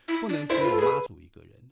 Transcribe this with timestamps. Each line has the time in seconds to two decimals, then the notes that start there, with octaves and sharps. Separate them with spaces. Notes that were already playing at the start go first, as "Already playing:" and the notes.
0.08 E4
0.29 D4
0.49 E4 C5
0.60 F4 B4
0.72 A4
0.77 G#4
0.82 B4